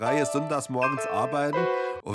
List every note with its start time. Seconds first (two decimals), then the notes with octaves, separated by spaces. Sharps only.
0.06 D5 E5 A5 D6
0.82 C6 D6 G6 D#7 E7
0.97 A4 E5
1.53 F#4 B4 C5 B5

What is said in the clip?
Reihe sonntags morgens arbeiten. Und